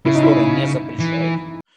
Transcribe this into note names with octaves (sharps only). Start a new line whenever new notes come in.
C#3 E4
D#4
E4
E3